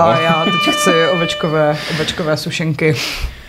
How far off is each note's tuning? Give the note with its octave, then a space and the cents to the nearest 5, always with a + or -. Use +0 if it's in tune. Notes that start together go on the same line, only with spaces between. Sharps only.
D5 +25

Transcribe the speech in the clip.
a já teď chci ovečkové, ovečkové sušenky.